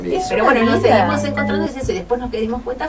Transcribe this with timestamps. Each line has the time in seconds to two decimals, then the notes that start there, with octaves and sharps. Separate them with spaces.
0.15 F#5
0.61 G#2
0.95 G#3
1.11 D5
1.37 G#3
1.50 G4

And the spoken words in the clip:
Es Pero una bueno, nos seguimos encontrando es eso y después nos que dimos cuenta